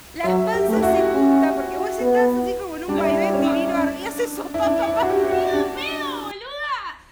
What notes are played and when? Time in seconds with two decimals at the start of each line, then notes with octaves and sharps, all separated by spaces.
0.23 F#3 E5
0.53 G4
0.68 A3
0.77 E4
0.83 F#4
1.12 C#4
2.00 B3
2.89 G3 D4
2.98 E4
3.06 D4
3.33 C#4
3.77 D4
4.54 E4
4.65 D4
4.88 E4
5.02 F#4
5.10 G4
5.31 F#4
5.53 D4